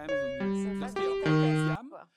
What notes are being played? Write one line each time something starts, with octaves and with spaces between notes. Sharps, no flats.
C#5
G3
G4
D#3